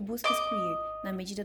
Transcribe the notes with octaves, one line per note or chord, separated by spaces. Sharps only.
D#5 D6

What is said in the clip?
busca excluir, na medida